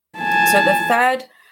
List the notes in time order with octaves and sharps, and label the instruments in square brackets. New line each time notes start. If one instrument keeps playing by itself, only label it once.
[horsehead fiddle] G#5 A5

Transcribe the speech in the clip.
So the third